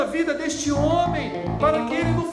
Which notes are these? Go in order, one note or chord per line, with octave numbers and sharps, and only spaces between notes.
A1
E5
A1
A4
F3
A1
A3
A#3
C4
A#1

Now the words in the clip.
a vida deste homem, para que ele no